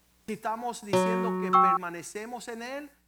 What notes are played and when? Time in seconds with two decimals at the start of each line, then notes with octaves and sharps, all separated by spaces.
0.93 F#3
1.53 G5 C#6 E6